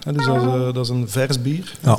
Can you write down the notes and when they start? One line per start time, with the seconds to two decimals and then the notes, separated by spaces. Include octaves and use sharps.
0.19 A#4
0.27 A#3
0.35 F#4
0.44 C4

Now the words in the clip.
Hè, dus dat is, dat is een vers bier, Ja.